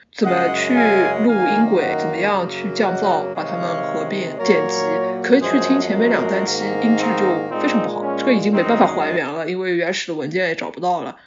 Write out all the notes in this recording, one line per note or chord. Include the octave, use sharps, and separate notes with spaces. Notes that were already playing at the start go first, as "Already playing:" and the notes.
F#2 C#3 G#3 D#5 F#5
F5 G#5
F#2 D#3 A#3 F5 G#5
D#5 F#5
F#2 C#3 F#3 A#3
D#5 F#5
C3 D#3 G#3 C#5 F5
A#2 F#3 A#3 A#4 C#5
F#2 F3 G#3 G#4 C5
F#4 A#4
G#2 D#3 A#3
C4 D#4
A#2 G#3 C4 D#4
C#4
F#2 D#3 G#3 C4 D#4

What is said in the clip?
怎么去录音轨？怎么样去降噪？把它们合并剪辑？可以去听前面两三期，音质就非常不好。这个已经没办法还原了，因为原始的文件也找不到了。